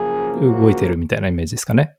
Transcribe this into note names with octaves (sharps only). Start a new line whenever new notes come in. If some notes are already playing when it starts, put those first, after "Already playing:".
Already playing: F#2 C#3 F3 A#3 G#4
F#4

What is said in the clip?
動いてるみたいなイメージですかね。